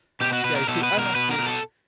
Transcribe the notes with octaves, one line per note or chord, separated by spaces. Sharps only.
B2 G4
F#4
B2 B4
A#4
B2 A4
B4
B2
A#4
B2 B4
A#4
B2
A4